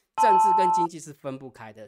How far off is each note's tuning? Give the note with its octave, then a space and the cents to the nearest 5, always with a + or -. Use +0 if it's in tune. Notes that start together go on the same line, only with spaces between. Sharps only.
A5 +0 C6 +0 E6 -5